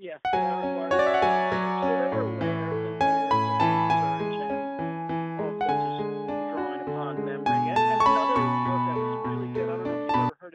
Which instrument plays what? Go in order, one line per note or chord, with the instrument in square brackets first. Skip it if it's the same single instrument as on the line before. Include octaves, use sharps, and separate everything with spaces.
[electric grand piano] F#5
[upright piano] F#3 [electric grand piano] G#5
[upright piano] C#4
[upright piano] F#4 [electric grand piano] C#5
[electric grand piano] D5
E5
F#5
[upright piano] F#3 [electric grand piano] G#5
[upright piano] F#3
C#4
A2
E3
A3
[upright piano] C#4 [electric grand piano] G#5
[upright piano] A2 [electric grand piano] B5
[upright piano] E3 [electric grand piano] A5
[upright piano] E3 [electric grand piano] G#5
[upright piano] G#3
C#4
E3
E3
G#3
[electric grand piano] F#5
[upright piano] D3 [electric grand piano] G#5
[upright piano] G#3
D4
F#4
D3
G#3
[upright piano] B2 [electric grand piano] G#5
[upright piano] A3 [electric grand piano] A5
[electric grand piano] C#6
[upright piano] C#4 [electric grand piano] B5
[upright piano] B2 [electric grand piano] C#6
[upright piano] B2
A3
B2
A3
D4
[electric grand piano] A5
[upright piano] B2 [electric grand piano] B5